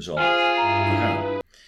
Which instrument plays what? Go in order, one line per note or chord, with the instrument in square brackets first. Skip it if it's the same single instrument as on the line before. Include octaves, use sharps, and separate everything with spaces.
[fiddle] F4 G#4 [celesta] C5 G#5 F6
[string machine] G2 E4 D#6 [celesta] A#5
[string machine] B4